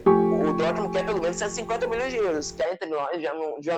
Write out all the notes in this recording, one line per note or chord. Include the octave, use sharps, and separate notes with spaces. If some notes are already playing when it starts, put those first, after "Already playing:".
F3 A3 G4 G#5 C#6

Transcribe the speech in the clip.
O Dortmund quer pelo menos 150 milhões de euros, que entre nós já não, já